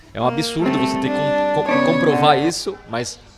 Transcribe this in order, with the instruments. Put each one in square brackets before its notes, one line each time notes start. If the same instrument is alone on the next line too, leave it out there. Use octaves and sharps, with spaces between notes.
[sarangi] A#3
[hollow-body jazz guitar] G3 C4 [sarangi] A3
[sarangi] D4
[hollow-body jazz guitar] C#3 B3 D4 [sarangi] C#5
[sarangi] D3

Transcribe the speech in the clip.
É um absurdo você ter que com, com- comprovar isso, mas